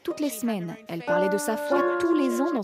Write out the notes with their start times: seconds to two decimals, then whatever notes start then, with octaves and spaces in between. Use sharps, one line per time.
0.10 D#5
1.07 D4
1.72 F4 C#5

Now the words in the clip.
toutes les semaines, elle parlait de sa foi tous les ans dans